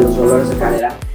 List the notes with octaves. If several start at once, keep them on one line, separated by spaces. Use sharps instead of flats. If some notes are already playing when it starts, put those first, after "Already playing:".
Already playing: A2 E3 B3
A2 E3 B3
E3 G3 D4 F#4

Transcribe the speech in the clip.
los dolores de cadera